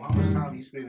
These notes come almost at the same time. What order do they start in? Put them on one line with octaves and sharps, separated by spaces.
A2 F#2 G3 D#3